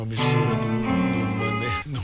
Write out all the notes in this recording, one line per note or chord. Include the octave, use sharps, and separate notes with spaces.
B2 D3
A3
F#2 C4
G#4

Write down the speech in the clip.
a mistura do no, mane, no